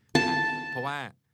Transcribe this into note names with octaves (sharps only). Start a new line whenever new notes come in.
A5